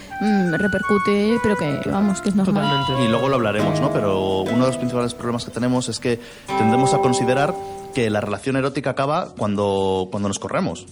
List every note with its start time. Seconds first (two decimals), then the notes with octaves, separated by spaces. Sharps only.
0.11 G5
0.47 F#6
0.83 C#6
1.29 B4
1.67 E5
2.00 F4
2.60 F5 B5
2.93 C#5
3.59 D#3 G#3 A#3 E4
4.46 B3 E5
6.48 G3 C4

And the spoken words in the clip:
mm, repercute, pero que vamos, que es normal. Totalmente. Y luego lo hablaremos, ¿no? Pero uno de los principales problemas que tenemos es que tendemos a considerar que la relación erótica acaba cuando, cuando nos corremos.